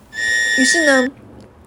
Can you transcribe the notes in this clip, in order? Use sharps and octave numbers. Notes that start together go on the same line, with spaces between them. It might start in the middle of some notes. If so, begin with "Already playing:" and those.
A6 A#6